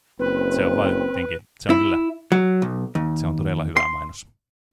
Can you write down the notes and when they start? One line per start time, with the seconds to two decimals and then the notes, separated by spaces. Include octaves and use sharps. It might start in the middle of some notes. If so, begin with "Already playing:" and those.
0.19 F#1 C4 B4
1.70 E4
2.32 F#3
2.62 B1
2.95 D#2
3.77 C6